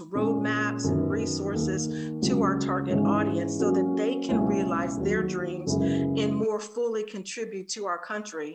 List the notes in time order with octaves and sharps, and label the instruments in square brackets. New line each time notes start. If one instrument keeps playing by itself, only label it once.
[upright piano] A#2 G#3 C#4
F#2 D#3 F#3 B3
D#2 D#3 A#3
C#2 C#3 F#3
G#2 E3 G#3 C#4 E4
F#3 A#3 C#4 F#4
C#2 B2 F#3 C#4 E4
D#2 D#3 F#3
F#2 C#3 G#3 B3 E4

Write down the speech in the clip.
roadmaps, and resources to our target audience so that they can realize their dreams and more fully contribute to our country.